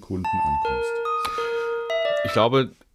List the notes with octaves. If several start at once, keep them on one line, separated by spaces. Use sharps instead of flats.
A5
A#4
D#6
A#4
E5
D5
E6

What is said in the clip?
Kunden ankommst? Ich glaube,